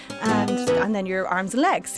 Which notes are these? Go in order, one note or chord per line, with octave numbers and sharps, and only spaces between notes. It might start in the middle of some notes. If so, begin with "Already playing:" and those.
C#4
A3
A2 E3 G#3 B3
B3
E2 C#3 E3 B3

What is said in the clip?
and and then your arms and legs.